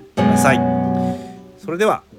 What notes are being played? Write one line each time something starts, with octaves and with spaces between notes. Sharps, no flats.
F#2 B2 F#3 G#3 C#4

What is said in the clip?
ください。それでは